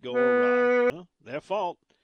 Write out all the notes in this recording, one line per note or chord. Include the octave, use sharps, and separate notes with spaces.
B3